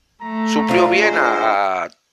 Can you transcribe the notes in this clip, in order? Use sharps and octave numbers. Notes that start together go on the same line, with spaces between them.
A3 A#5
F3 D4 F4
G#3 C5